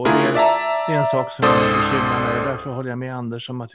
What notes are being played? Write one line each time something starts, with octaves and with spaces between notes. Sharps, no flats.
D3 A3 E4 F4 G#4 A#4
D5 E5 A5 A#5
C#2 G#2 A4 C5 D5 D#6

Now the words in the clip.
Och det, det är en sak som bekymrar mig och därför håller jag med Anders om att